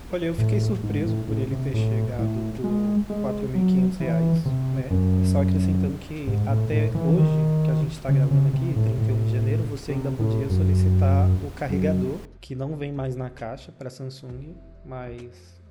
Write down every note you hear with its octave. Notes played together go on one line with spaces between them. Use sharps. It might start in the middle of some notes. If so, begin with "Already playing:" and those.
A2
G#2
A2
A2
C3
A2
A2
G#3
G#3
F#3
E3
C3
F#2
G#2
A2
A2
E3
D#3
C#3
C#3
C3
A2
A2
C3
A2
F#2
F#2